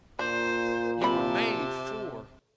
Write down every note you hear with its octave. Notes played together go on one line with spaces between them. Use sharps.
A#2 D4 C5
C3 C4 A5 B5